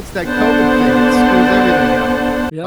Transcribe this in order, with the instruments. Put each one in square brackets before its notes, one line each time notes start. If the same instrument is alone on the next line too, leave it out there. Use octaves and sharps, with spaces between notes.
[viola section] D3 B3 D4 C5 F#5 A5